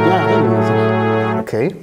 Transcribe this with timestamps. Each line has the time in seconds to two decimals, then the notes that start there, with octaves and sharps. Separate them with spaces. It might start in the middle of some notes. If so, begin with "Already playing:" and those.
Already playing: A2 F#3 A3 A#4
0.49 G#4